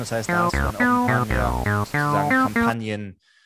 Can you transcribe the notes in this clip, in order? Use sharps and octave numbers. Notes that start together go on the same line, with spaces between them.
F3
C#2
B3
B2
B1
G#2
D3
C4
A#3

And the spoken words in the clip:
Das heißt, da hast du dann auch ein paar mehr sozusagen Kampagnen,